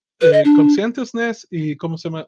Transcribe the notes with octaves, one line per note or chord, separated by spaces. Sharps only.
B4
D#5
D4